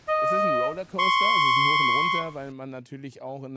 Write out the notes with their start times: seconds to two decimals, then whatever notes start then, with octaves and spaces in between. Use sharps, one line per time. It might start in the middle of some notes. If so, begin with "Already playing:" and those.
0.08 D#5
0.98 C6 C#6